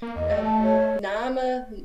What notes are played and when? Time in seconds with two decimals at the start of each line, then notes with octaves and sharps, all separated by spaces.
0.02 A#3
0.16 E2 D#5
0.30 A3
0.45 A5
0.63 C#5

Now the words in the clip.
ähm, Name,